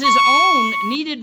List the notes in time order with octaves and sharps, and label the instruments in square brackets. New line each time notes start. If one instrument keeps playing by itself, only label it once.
[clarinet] C#6